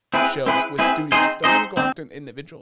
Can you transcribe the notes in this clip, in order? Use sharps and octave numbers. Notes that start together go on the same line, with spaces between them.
C4 E4 G#4 B4
C4 E4 G#4 B4
C4 E4 G#4 B4
C4 D#4 G#4 C5 D#5
C4 D#4 G#4 C5 D#5
C4